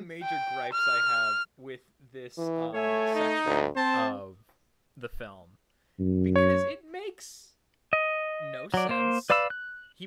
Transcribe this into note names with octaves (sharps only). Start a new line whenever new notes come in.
G5
F6
E3
A3 C#5 E5 G#5
D#4
D2
C4 C5 A5
F#2
C#5
D#5
F#3 D5
A#3 C5
B4 D5 F5 B5 E6
F#6